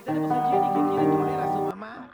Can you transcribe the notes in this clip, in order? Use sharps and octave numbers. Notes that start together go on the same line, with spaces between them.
D#3
B3
G3
G2
D#3
B3
G3